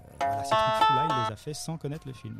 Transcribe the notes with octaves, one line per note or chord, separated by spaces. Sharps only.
C#3
A3
A4
A3